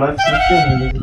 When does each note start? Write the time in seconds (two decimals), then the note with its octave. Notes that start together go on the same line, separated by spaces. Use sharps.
0.18 G5
0.25 E5
0.32 F5
0.39 F#5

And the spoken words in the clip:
לא הפסקתי, אני איזה